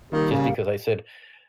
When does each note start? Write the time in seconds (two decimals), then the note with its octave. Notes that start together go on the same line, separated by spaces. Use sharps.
0.13 D#3 G3 A#3
0.31 C#3